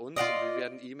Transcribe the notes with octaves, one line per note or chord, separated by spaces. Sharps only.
F4 F#4 D5 D#5